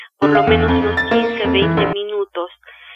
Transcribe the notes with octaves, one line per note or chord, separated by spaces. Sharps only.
D3
F5
E2
F2
A6
A#3
F2
E3
A#1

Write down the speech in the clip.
por lo menos unos 15, 20 minutos,